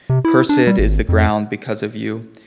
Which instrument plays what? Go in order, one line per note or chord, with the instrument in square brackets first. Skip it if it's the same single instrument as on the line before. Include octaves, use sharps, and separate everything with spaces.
[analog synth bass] C3
E4
D4
G3
G#1
F2